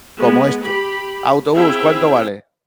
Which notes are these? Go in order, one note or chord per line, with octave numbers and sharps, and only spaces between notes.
G#3 B3
G4 B5
C4 E4 G#4 E5 F5 G5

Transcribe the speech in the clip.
como esto. Autobús, ¿cuánto vale?